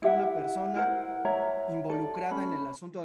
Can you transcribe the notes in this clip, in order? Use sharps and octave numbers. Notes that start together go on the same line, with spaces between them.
E4 G4 E5 F#5
E4 A#4 C5 F#5
C#5 E5 A#5
A4 D5
C#4 B5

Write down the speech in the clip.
que una persona involucrada en el asunto